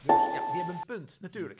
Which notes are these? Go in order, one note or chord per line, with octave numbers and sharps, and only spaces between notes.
A5